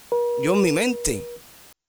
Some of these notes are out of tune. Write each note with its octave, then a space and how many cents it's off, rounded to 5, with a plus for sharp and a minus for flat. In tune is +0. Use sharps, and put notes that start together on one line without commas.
A#4 +45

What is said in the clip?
Yo en mi mente.